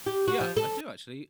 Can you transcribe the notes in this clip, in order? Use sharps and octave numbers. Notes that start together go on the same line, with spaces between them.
G4
F#4
F3
A4